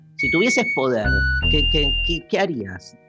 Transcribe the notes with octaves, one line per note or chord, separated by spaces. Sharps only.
C#7
C2 F#6
E1 F7